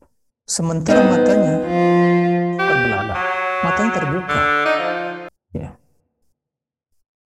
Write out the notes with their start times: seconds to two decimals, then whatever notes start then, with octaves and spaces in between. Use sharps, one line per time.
0.88 B3 C4 D#4
1.63 F3 F4
2.59 G4
3.14 F#3
4.28 D3
4.65 D#4
4.78 F3